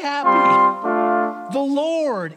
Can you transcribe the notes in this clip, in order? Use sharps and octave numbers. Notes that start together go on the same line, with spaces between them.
G3 C4 F4 C6
A3 D4 F4